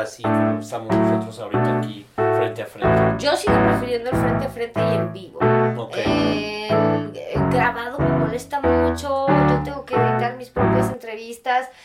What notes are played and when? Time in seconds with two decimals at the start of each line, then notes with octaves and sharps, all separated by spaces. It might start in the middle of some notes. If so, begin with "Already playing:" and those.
0.24 A2 A3 D4 A4
0.89 A2 F#3 A3 E4
1.54 B2 A3 D4 A4
2.18 A2 A3 F#4 A4
2.82 A1 A2 E3 A3 F#4
3.47 A1 A2 F#3 B3 F#4
4.12 B1 A2 E3
4.76 A2 E3 A3
5.40 B2 A3 F#4 A4
6.05 A1 A2 E3 B3 D4
6.69 A2 E3 D4 A4
7.35 F#1 F#2 F#3
7.98 F#1 F#2 E3 B3
8.64 E2 E3 B3
9.28 D2 D3 F#3 D4
9.93 B2 A3 F#4 A4
10.56 A1 A2 F#3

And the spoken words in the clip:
así como estamos nosotros ahorita aquí frente a frente? Yo sigo prefiriendo el frente a frente y en vivo. El, grabado me molesta mucho, yo tengo que editar mis propias entrevistas